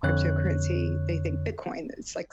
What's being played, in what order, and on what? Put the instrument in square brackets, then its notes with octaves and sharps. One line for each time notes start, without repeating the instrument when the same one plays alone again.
[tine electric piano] F2 D3 C#5 F#6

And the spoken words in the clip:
cryptocurrency, they think Bitcoin. It's like